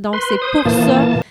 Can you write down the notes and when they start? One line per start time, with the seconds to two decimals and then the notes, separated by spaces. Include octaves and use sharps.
0.13 B4 C6
0.42 C5 D#6
0.65 A#2 E3 A#3 A5